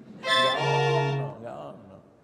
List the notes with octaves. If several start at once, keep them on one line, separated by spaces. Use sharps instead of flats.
C5 E5 A6
C#3 A#4 A5